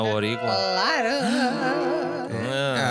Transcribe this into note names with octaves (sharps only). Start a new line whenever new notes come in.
B4 E5 F5
D#3 E3 E4 F4